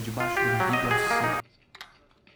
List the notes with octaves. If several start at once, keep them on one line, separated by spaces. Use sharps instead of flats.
F4
G4
F#3
D#5
G#4
A#3
D#4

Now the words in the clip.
debaixo do umbigo ao seio.